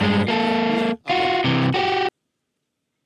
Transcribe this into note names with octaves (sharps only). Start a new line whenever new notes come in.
G2 G#3
A#3 A4
F4 F#4
C3 E3
F#4 G4